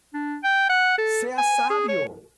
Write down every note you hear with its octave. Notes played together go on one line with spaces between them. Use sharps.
D4
G5
F#5
A4
G#5
G#4
C#5